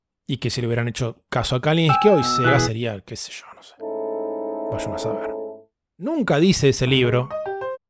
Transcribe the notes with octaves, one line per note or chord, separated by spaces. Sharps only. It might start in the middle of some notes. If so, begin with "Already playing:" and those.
G5 G#5 E6
B2
B2 E3 G#4 F#6 B6
G#2 A3 C#4 D#4 E4 A4
C#2
G#3
C#6
D#5
G4
C5